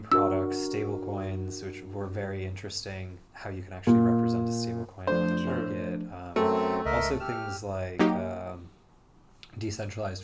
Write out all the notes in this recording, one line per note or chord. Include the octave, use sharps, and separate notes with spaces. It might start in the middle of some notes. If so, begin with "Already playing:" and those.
D4 F#4 A#4 E6
A#2
F3 A3 D4 C5
F#2 F#3 A3 C4 A#4
C#2 A#4 D#5 E5
G4 E6 F6
F#3 A#3 D#4 G4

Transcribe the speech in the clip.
products, stable coins, which were very interesting. How you can actually represent a stable coin on a Sure. market. Um, also, things like um, decentralized